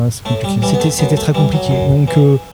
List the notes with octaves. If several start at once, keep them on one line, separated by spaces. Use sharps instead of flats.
A2 A3
G3
E3 G3
B3
A3
F#2 B3
A3
E3 G3
F#3
F#2
E3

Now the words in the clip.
C'est compliqué. c'était c'était très compliqué. Donc,